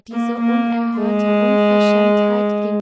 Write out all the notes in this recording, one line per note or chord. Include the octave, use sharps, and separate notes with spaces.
A#3
A#3
G#3